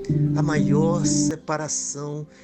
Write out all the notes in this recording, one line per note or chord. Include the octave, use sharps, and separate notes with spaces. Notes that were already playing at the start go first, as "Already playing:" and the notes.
Already playing: G4
D3
G3
D4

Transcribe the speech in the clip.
A maior separação